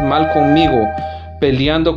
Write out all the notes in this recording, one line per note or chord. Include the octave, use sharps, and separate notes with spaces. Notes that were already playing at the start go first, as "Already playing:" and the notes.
Already playing: D#5 G5